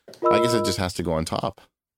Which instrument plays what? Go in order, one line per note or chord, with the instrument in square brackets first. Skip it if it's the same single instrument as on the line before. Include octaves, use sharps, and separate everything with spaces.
[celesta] F4 A#4 D#5 B5 E6